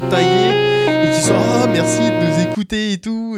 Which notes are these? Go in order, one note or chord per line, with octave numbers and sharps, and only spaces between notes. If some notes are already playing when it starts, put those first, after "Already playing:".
Already playing: C3 F#3 C4 F4
F#4
G#4
D#4
A#2 F#3 A#3 C#4 D#4 F4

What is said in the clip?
tagués et qui sont oh merci de nous écouter et tout.